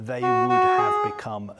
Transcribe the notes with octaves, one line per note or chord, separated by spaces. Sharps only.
F#4
F#4
G#4